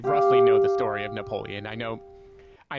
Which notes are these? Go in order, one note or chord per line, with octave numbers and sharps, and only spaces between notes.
G4 F5